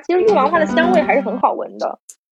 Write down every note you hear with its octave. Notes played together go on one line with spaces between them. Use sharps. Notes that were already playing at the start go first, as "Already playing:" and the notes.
A3
G3
A3
G3
B3
G3
F#3
G3